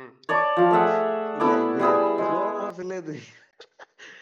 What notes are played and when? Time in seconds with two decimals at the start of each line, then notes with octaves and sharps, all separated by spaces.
0.29 C#5 D5 A5 D6
0.57 F3 F5
0.71 A3 G#4 E5 F#5
1.40 B3 E4 A4 D6
1.80 G3 E4 G#4 B4
2.18 G#3